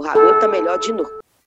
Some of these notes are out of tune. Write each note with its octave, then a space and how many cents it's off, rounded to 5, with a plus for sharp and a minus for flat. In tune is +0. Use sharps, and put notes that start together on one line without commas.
A4 -15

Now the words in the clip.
Rabelo tá melhor de novo.